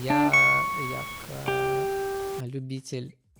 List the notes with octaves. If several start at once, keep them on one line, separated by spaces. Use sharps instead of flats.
D4
C#6
G4